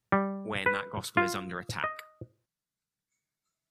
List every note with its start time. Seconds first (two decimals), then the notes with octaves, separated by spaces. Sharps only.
0.12 G3
0.66 B4
1.17 F4
1.84 D#5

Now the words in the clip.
when that gospel is under attack.